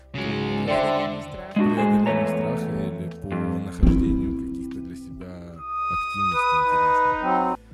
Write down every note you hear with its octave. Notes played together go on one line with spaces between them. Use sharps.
C#3 F#3 G#3
D3 E4 C5 D5 G5 C6
G#3 D4 F#4
G#3 G#4 C5 G#5
E2 G2 A3 B4 C#5 A#5
F2
C4 E4
D#6
B4
D#4
F#3 C4